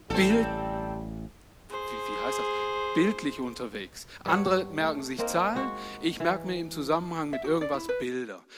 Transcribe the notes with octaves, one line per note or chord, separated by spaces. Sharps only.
A1 G3 C4 A4
G#4 C5
G2 G3 C#5 F#5
A3
A#3 C4 D#4 A#4
G#3 F#4
E3
E5
F#4
D5
E4
B4